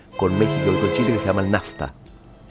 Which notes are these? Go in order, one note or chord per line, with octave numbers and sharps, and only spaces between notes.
D3 G#3 E4 C5
A#6